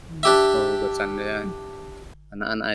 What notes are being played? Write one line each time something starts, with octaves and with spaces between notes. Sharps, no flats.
D4 G4 E5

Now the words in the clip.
gimana? Oh kesannya anak-anak